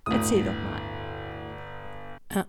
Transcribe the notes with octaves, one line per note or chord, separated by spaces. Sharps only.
G1 D2 A2 D#6